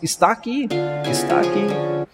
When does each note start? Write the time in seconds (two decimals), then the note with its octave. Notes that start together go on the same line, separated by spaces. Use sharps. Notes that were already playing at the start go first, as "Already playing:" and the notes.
0.70 D3 F4 F5
1.04 C#3 B3 E4 G#5
1.30 F3
1.43 G#4 G#5
1.68 D3 C#4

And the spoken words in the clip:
Está aqui, está aqui.